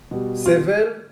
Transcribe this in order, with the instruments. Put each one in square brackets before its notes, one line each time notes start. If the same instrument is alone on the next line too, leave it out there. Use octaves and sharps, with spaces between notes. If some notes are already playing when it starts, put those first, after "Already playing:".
[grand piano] B2 G3
F4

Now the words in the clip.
סבל